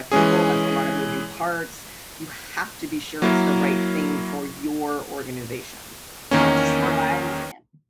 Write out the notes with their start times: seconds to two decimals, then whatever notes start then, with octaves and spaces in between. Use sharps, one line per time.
0.12 E3 G#3 C#4 G#4
3.22 F#3 A#3 E4 A#4
6.31 E2 D#3 A#3 C#4